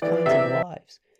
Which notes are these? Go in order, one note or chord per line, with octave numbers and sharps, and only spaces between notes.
E3 D5
C3 E5